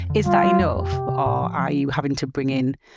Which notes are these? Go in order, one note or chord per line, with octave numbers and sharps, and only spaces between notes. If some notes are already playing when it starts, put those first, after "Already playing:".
Already playing: F2
D3
G3 F4
G3
F2
F2 G4
C3
C3
A2
F3
F3